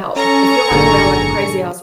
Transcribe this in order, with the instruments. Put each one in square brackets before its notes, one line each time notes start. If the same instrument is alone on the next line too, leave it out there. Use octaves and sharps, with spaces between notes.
[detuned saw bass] C#4 [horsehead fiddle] A4 G#5 [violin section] A#5 C#6
[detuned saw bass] F#1 [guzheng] G#2 B2 D3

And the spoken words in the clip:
help. If you're running around like a crazy ass